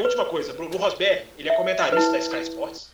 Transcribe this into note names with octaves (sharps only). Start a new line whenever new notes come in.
B4
E5
E4 B4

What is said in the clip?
última coisa, Bruno, Rosberg, ele é comentarista da Sky Sports,